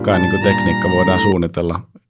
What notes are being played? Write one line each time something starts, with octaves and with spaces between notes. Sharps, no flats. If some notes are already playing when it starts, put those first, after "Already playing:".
Already playing: A#2 G3 A#3 D4 F4
A5
A#2 G3 A#3 D4 F4 A#5
G2 D3 A3 E4 G4